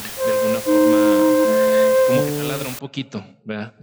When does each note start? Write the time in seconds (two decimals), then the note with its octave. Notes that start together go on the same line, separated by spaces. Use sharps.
0.19 C5
0.66 D#4 C5
1.46 A3
2.13 D3